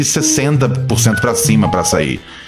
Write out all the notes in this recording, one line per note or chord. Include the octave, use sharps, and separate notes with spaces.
D#4
A4
C3
A#2
F#6
A#4
D3
G#5
C#5